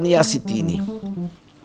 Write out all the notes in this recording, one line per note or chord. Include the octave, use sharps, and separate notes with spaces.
A3
G3
E3
G3
A3
G3
F3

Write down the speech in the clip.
Asitini